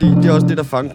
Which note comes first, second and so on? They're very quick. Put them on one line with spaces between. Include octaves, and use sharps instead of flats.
F3 C3 C#4 D4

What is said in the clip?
lide. Det er også det, der fangede